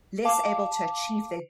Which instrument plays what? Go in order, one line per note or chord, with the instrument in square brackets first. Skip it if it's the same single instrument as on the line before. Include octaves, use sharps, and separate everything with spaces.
[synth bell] F5 A5 D6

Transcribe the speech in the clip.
less able to achieve their